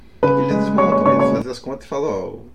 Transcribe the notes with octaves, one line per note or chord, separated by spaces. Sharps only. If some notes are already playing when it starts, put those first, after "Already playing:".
C#3 B4 B5
G#3
G#3 C#5 C#6
C#5 C#6
C#3 C#5 C#6
C#5 C#6